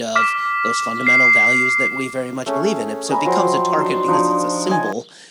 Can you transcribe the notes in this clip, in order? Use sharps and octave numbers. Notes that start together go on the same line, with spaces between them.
D6 F6 B6
C7
A3 C#4 G#4
D#5 G#5 A#5 B5
F3 F#3 C5 G5
D4 D#4 A5 C6
F3 D4 D#4
D#5 G#5 A5